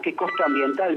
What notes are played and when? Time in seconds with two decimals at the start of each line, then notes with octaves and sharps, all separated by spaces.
0.20 D6
0.27 B6
0.34 E6
0.42 F#6
0.49 E6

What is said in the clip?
qué costo ambiental